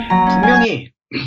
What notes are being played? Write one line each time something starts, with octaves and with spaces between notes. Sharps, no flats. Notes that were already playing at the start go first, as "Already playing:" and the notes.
Already playing: A#3
F#3 A#5
C#4
A#3 G#5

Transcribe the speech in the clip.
분명히